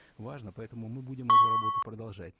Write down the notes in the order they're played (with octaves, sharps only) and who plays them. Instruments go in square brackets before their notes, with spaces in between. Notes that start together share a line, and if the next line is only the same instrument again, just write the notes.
[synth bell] C#6